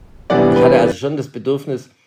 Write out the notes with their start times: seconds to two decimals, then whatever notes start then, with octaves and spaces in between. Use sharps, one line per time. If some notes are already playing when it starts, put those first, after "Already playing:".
0.30 C3 E3 G3 B3 D4 D5 F#5
0.56 B4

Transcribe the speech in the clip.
Ich hatte also schon das Bedürfnis,